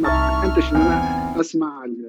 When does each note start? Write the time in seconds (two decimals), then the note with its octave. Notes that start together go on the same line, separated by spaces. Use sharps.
0.04 C2 D#4 E5 A5 A#5 C#6 F6 A6
0.75 E2 C4 G#5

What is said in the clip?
ما تمكنتش إن أنا أسمع